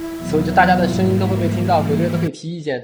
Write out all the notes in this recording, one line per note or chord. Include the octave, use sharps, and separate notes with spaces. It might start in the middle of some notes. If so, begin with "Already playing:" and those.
Already playing: E4
E2 B2 F#3
F4
G#2 E3 G3 A#3 E4